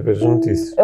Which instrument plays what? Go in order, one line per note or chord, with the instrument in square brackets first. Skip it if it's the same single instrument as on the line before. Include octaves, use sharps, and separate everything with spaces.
[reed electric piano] E4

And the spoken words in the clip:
ver as notícias.